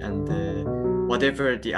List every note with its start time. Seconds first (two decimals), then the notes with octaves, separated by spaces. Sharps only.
0.10 D3
0.29 E2
0.48 D3
0.65 B2
0.84 F#3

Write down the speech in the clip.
and uh, whatever the